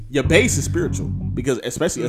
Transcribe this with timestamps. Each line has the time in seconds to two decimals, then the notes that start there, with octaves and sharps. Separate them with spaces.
0.24 G1 F#2 C#3 E3
0.54 E3
0.83 G1 F#2 C#3 F#3
0.94 F#3
1.01 G3
1.21 F#3